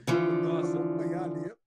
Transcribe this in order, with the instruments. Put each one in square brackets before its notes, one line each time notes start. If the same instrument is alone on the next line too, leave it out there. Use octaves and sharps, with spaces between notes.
[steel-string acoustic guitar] D3 E3 F3